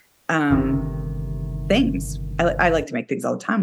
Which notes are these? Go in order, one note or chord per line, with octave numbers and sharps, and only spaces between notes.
G1 C3 D#3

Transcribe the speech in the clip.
um, things. I, I like to make things all the time.